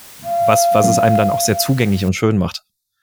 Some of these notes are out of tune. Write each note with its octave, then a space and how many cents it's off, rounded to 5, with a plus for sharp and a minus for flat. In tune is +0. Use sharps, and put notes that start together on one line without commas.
F5 -25